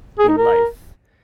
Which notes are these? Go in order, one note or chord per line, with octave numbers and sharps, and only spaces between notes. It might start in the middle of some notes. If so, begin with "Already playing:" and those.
G#4
D#4
A#4